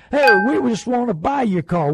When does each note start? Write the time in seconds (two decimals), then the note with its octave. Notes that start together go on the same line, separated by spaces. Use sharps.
0.23 G#5 G6